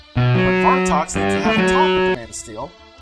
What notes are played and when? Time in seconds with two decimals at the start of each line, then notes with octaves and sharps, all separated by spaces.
0.17 B2
0.35 F#3
1.15 G2
1.45 A3
1.58 F#3